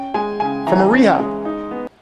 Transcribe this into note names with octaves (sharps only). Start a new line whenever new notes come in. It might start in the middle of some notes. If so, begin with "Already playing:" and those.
Already playing: C#4 G5
G#3 G#5
C#3 G#5
E3 A#5
C#4
G#3
D#4
B3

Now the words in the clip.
from a rehab.